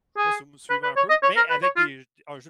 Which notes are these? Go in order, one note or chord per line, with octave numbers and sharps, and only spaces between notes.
G#4
B4
B4
C#5
D#5
C#5
A#4
B4
C#5
F4